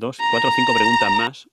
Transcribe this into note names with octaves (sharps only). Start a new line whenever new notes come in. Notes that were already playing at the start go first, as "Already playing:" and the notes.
A#5